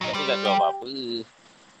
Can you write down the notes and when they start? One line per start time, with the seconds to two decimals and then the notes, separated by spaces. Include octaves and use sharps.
0.01 F#3 D#4
0.14 G3 B4 C5
0.45 G4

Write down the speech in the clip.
Tak tahu apa-apa.